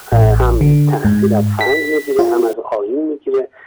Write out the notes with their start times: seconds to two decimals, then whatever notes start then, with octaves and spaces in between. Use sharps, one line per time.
0.12 A1
0.61 D3
1.05 G#2
1.61 B6
2.19 F4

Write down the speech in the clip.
هم تاثیر از فرهنگ می‌گیره هم از آین می‌گیره